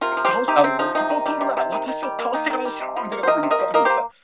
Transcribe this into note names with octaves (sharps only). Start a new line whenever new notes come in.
C3 F4 A#4
F3
G4 C5
A#3
C3 D#4 G4
C3 C4
F3 D#4
C3 D#4
D#3
G3
C3
C3
D#3
D#3
G3
A#3
D#3 D#4
D#3
G3
C3
F3
A#3
C5
C3 A#4 D#5
C3
A#4 D#5
F3
A#3 A#4 D#5
A#3 G4 C5